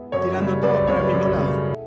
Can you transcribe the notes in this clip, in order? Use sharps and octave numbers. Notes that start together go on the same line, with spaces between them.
F#2 C#5
C#3 G3
F#2 B4 D5
C#3 G3 C#5
B4 D5
F#2
C#3 G3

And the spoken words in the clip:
tirando todos para el mismo lado.